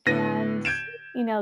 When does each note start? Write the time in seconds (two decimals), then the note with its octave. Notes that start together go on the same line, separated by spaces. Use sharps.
0.06 A2 D3 B3 A#6 D#7
0.65 G6 G#6 D7 E7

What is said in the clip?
And you know